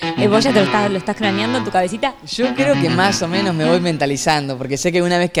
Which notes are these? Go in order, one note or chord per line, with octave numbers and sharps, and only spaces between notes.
E3
B2
C#3
B2
C#3
B2
A2
B2
C#3
C#3
B2
A2
A2
B2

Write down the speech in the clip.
eh, ¿Vos ya te lo estás, lo estás craneando en tu cabecita? Yo creo que más o menos me voy mentalizando, porque sé que una vez que